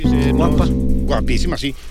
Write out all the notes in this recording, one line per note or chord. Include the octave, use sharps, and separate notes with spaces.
C2 B3